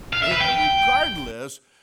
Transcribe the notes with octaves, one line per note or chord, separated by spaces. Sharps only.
F5
E5
B4
G5